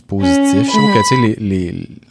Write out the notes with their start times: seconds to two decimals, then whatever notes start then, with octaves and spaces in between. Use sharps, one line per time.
0.23 C#4
0.72 B5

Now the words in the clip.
positif. Je trouve Mhm. que tu sais les les